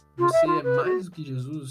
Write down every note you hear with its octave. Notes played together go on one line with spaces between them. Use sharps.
F4
E5
F4
B4
F#4